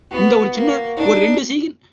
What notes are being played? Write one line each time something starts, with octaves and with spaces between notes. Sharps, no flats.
B3 F#4
A#3
D4 D#4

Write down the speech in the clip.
இந்த ஒரு சின்ன ஒரு ரெண்டு சீன்